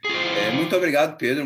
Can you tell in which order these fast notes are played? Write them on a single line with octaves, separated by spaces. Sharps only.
G#4 F4 C5 E4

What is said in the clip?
É, muito obrigado, Pedro.